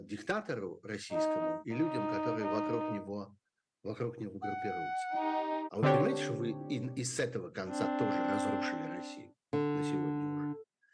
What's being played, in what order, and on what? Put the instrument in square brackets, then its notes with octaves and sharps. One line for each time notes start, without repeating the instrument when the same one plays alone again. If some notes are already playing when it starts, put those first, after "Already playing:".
[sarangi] D#4
D#4
D#4
[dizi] F#5
[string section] D#4 G4
[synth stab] D3 C4 D4 G4 C#5
[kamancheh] C4 D4
[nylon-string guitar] D3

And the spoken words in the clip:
диктатору российскому и людям, которые вокруг него, вокруг него группируются. А вы понимаете, что вы и, и с этого конца тоже разрушили Россию на сегодня уже?